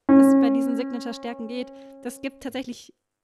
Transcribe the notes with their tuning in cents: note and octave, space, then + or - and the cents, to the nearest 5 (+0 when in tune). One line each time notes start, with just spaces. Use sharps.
C#4 -30